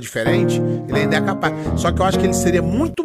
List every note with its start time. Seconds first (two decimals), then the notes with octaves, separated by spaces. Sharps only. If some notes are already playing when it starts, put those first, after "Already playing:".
0.26 A#2 D#3 F3
0.92 A2 C#3 G#3
1.45 D#3
1.66 D#1 E2
2.13 F1 F#3 A#3